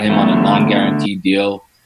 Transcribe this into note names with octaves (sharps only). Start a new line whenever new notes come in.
E2 A3
D3
E2
D3